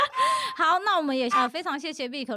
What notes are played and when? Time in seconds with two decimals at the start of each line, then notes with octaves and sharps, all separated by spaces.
0.14 C6
1.31 D6